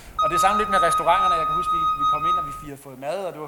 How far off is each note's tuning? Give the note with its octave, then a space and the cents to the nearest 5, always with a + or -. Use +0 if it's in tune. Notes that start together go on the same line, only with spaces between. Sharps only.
D#6 +10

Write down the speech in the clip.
Og det samme lidt med restauranterne. Jeg kan huske, vi, vi kom ind, og vi havde fået mad, og det var